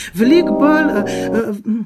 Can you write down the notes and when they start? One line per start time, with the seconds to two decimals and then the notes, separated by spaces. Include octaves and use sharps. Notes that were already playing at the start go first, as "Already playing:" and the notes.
0.19 E3 G3 C4 D#4 G4
0.92 B2 F#3 A#3 C#4 F#4